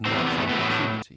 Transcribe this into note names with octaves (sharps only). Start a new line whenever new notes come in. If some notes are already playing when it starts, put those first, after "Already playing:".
E2 C3 E3 C4
B3
B3
A3
A2 F#3 B3
B3
A3